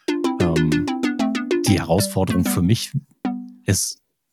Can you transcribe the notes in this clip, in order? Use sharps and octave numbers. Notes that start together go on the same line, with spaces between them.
D4 F4
C4 E4
D4 F4
D4 F4
D4 F4
C4 E4
B3 D4
A3 C4
B3 D4
D4 F4
C4 E4
G3
A3
G3 B3
G3 B3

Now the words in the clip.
Ähm, die Herausforderung für mich ist